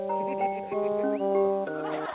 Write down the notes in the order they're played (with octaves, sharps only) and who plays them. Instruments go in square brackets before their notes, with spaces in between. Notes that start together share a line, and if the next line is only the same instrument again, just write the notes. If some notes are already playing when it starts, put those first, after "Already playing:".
Already playing: [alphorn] G3 [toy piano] C#5
[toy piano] A#5
G5
[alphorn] G#3 [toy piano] G4
[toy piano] C#4
[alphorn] G3
[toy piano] G4
[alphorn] D#3 [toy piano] C5